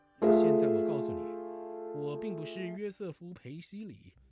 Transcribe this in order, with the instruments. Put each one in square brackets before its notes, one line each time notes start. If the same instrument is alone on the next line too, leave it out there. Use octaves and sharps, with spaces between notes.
[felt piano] A3 F4 G#4 A4 E5